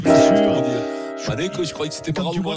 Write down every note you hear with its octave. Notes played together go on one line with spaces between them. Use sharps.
C#4 D#4 G4 A#4 E5